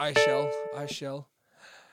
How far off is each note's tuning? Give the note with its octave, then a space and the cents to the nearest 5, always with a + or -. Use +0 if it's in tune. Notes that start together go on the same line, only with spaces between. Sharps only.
A4 +0 D5 +0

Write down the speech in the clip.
I shall, I shall.